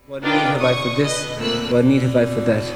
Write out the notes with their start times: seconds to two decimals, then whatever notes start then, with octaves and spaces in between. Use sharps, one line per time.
0.24 D4 D#4 F4 A#4 B4 G5
0.58 C#6 D#6
1.05 B4 D#5
1.37 A#2 A3 A#3 C4 E6 F#6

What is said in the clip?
What need have I for this? What need have I for that?